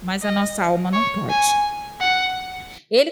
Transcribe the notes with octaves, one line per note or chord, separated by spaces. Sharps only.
D#5
C#5
G#5
F#5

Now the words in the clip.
mas a nossa alma não pode. Ele